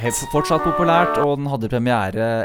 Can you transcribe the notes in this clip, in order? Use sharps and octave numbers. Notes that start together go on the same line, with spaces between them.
A#5
F#4
D4
A3